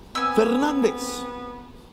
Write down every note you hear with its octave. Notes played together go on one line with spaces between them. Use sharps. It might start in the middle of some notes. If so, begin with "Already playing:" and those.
B3 C4 G#5 E6